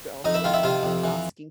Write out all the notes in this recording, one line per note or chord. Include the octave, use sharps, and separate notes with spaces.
F2 D#4 D#5
E4 E5
D#3 F4 F5
E4 E5
C3 F4 F5
F2
E3